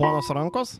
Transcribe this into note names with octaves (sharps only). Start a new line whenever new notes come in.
F4